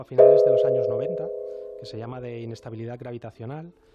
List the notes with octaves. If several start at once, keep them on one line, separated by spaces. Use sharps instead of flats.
G#4 B4 C5 D#5 E5